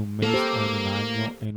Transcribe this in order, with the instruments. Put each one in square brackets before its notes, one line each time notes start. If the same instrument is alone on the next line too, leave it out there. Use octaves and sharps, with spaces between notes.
[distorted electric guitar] A#3 [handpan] A4
[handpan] G4 C5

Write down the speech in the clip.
un mes, en un año, en